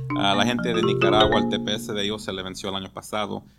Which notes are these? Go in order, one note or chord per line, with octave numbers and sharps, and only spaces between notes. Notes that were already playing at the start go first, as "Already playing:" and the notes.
Already playing: C3
D4
A#3
F3
F4
C3 G4
F4 G#4
D4
G#4 C5
A#3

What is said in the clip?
A la gente de Nicaragua, el TPS de ellos se le venció el año pasado,